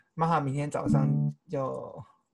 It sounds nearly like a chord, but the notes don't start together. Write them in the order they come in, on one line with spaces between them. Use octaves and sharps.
D4 A3 D3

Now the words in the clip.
妈哈明天早上要